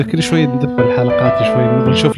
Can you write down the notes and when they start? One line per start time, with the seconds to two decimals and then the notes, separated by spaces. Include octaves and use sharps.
0.02 A3
0.14 B3
0.78 B4
1.10 D5
1.25 E5
1.42 A3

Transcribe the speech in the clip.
كل شوي ندف الحلقات شوي نبغى نشوف